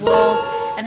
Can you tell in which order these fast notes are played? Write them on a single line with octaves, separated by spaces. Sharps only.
A#4 C#5 A5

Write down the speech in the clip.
world and